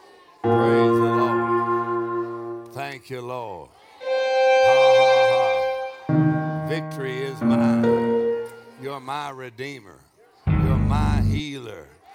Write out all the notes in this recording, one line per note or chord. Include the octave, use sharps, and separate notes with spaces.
A#2 F4
C5 G5
D#3
A#2
A#4
G1 D2 D#3